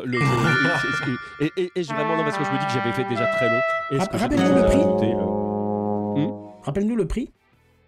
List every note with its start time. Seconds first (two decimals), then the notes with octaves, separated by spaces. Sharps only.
0.13 D6 A#6 C7
0.44 F6 F#6 A6 D7
1.89 A3
2.32 G3
3.17 E5
4.37 G#2 F#3 D#5 F#5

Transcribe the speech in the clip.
Le, je- et, et, et, et je vraiment non parce que je me dis que j'avais fait déjà très long. Est-ce que j'ai d'autres rappelle-nous choses le à prix. rajouter le... Rappelle-nous le prix.